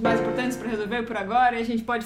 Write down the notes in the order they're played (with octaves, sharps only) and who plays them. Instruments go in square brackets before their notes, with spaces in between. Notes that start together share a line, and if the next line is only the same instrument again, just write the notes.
[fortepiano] D3 F3 A#3 F#4 A4 C5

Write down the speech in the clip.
mais importantes pra resolver por agora e a gente pode